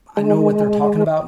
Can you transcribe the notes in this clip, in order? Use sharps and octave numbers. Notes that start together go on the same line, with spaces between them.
G#3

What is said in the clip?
I know what they're talking about